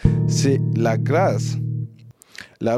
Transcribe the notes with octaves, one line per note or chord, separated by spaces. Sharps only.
A#2 D#3 F#3 A3